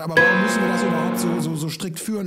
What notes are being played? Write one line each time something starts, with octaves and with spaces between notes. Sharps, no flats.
A#2 F#3 B4 C5 G#6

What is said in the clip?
Aber warum müssen wir das überhaupt so, so, so strikt führen?